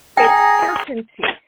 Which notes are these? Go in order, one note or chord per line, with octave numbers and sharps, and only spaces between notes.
G#4 G5 A#5